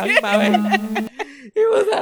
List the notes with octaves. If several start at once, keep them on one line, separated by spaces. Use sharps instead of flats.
G#3
A3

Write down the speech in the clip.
la misma vez. Y of